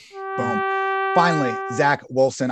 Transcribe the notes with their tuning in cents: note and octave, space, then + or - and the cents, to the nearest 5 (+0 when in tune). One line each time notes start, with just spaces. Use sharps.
G4 -20